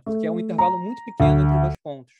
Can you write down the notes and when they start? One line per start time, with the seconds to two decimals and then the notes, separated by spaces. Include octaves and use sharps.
0.06 A3
0.58 A#5
1.20 D2